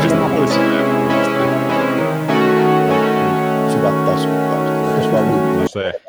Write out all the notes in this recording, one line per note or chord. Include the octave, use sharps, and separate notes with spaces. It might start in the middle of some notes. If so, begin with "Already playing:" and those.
Already playing: C3 E3 G#3 C#4 E4
C3
E3 G#3 C#4 E4
C3
E3 G#3 C#4 E4
C3
E3 G#3 C#4 E4
D#3
A3 C#4 F#4
D#3
A3 C#4 F#4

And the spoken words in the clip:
se TV-haastaja. on niin syvät taskut taustalla, jos vaan no se.